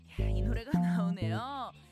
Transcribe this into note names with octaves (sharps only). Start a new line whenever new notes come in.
G#1
F3
A2